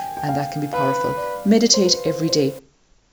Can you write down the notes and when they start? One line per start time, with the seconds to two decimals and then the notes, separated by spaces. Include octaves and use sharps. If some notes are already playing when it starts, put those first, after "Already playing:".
Already playing: G5 G#5
0.17 G5
0.29 F5
0.73 B4 F5
1.17 D5
1.74 C5
1.85 B4
2.07 C5
2.29 C5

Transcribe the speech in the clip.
and that can be powerful. Meditate every day,